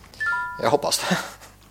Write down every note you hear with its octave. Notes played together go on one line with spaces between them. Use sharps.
A6
F6
B5